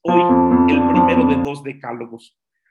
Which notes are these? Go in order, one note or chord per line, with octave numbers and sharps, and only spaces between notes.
F3 F4
F2
F2
D4
F3 D4
F2